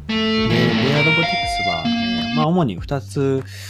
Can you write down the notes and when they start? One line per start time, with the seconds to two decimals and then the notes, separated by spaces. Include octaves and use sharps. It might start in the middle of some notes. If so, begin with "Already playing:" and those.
0.09 A3
0.50 E3 A3
0.69 A#2 A3
0.96 A#4
1.24 F5
1.85 A#3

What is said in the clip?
で、ベアロボティクスは、えー、まあ、主に2つ、